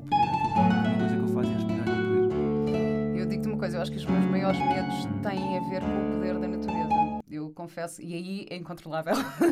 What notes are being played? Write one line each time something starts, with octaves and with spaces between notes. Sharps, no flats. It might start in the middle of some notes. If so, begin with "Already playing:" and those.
Already playing: C#3 D4
G#5
A5
A5
A5
A2 F#3 B3 G#5
F#5
E5
F#4
E4
E4
F#4
D2 D3 A3
D5
E5
D2 C#3 F#3 C#4
F#5
G#5
F#5
A5
D2 D3 G#3
A5
G#5